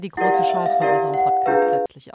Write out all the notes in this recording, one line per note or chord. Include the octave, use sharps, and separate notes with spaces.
E4 G4 A#4 D5 F#5
F5
E5
F5
E4 G4 A#4 D5 F5
F#5
D4 F4 G#4 B4 F5
F5